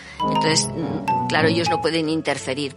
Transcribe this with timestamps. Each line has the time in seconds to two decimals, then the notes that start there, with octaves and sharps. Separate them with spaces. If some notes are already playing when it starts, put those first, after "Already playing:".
0.20 D#3 G#3 C4 B5
0.35 A#5
0.50 C3 E3 G#3
0.78 D3 G3 A#3 C#4
1.08 B2 F#3 B3 A5
1.38 A2 F3 A#3 C#4
1.66 G#5